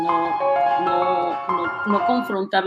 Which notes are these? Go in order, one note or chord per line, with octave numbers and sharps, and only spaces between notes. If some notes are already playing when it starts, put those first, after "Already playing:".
Already playing: G#5
C6
G#5
C#5
F5
G#5
E6
C#6
C6
F6
C6
F5